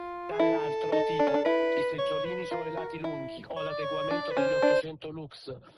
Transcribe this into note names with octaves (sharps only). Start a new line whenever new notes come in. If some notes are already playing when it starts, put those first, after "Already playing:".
Already playing: F4
G#4
E4 A4
D#4 A4
D4
C#4
D4
E4 B4
C#5
B4
F4 A#4
F#4
E4
C#5
D5
C#5
D4 D5
B4
C#4 C5
D4